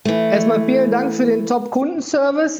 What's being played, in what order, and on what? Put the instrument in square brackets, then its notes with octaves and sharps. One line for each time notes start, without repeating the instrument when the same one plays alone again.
[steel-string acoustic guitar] E3 A3